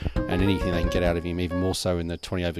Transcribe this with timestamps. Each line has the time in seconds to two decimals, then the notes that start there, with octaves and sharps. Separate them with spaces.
0.16 D#4 C5
0.31 G#4
0.39 C#4
0.46 A#4
0.61 D#4 C#5
0.73 C#4 C5
0.83 C4
0.87 C#5
0.95 C4
1.06 C#4
1.51 C#5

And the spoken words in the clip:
and anything they can get out of him, even more so in the 20 over